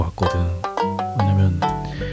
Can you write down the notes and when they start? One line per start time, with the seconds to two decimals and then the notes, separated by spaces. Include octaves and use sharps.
0.23 G3 C5
0.64 G3
0.77 E4 A#4
0.99 F#3
1.19 C#4
1.62 E4 F#4 A4